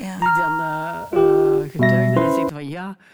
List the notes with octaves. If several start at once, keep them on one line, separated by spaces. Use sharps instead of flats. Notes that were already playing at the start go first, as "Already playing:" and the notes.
A#5 F6
F4 G4
B2 G3 E5 A#6
C#4 E4 B4 C5 C6